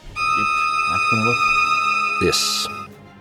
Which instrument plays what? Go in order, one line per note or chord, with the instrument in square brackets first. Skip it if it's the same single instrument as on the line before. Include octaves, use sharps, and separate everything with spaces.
[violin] D#6 E6